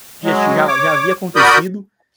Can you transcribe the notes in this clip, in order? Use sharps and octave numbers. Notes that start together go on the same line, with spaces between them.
F#3 G#3
C#5 D6
F#4 A#4 D5 B5 D#6 G6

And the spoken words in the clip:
que já, já, já havia acontecido,